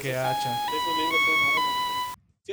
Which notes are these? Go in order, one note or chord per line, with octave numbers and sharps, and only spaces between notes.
G#5
B5
C#6
B5